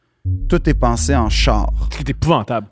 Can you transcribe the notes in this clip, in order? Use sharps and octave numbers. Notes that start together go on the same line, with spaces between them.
F#2
D1
G1
D#2
G#1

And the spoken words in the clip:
tout est pensé en char. C'est épouvantable.